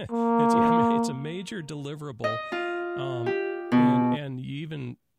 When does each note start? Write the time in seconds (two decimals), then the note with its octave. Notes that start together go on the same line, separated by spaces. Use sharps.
0.11 A#3
2.24 D#5
2.52 F4
3.26 G4
3.72 B2